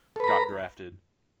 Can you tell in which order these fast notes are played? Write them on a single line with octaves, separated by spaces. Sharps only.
A4 B4 B5 A#5